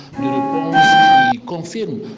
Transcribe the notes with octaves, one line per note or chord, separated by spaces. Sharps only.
C#4
G5